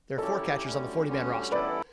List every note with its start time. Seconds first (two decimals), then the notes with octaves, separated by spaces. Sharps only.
0.18 F#3 C#4 E4 G4 A4 C#5
0.63 D2 D3 G3 C#4
1.08 D2 D3 G3 C#4
1.51 E3 G3 B3 E4 A4 B4 D5